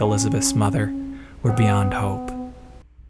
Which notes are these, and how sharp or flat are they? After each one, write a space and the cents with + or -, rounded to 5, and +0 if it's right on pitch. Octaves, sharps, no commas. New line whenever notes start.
C#4 -20
B3 +30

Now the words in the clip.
Elizabeth's mother, were beyond hope.